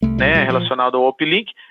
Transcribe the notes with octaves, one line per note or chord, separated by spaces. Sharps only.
C2 A3
A#2 G3
A#2 G3
F3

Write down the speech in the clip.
né, relacionado ao uplink,